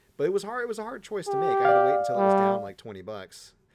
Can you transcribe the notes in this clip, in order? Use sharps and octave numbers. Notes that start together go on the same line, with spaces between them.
G4
D5 F5
G3